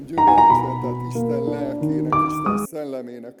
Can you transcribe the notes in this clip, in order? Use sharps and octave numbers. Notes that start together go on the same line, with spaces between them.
D#4 A#5
G#5
A#5
B2 B5
B2
A#3
D4
D#3
D#3 D6
G#3 D#6